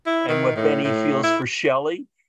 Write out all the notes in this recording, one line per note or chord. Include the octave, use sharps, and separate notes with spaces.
E4
D#3
A2
A2
E4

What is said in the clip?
and what Benny feels for Shelley.